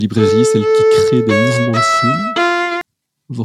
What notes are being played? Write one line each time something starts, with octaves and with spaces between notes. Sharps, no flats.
A4
A4
C#5
E5
F4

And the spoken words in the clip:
librairies, celle qui crée des mouvements de foule. Vos